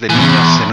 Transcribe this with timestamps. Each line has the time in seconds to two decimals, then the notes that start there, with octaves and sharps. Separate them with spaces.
0.10 E3
0.15 A#2
0.20 E2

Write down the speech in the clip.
de niños en